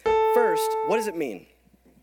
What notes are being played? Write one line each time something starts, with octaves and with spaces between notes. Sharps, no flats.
A4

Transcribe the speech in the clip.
First, what does it mean?